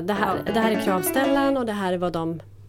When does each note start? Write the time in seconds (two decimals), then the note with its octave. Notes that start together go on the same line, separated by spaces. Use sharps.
0.16 C#3 E3
0.31 D3 F#3
0.47 E3 G#3
0.62 F#3 A3
0.74 A3 C#4
0.86 D4 F#4
0.98 F#4
1.06 E4
1.15 D4
1.24 C#4 E4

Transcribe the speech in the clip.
Det här, ja. det här är kravställan och det här är vad de